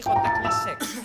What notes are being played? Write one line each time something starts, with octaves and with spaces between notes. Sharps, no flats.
G5
A#5
A6
A5
E6